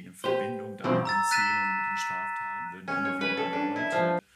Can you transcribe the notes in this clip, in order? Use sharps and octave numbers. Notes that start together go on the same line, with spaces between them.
G4 B4 C5
G2 B2 E3 F3 C4
A#5 E6 A6
F#6 A6 B6 D#7 E7
C#4
C#5
B4
A4
D4
E4
F3